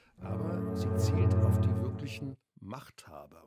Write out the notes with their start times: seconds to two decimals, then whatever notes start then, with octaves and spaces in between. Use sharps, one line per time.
0.20 F#2 A2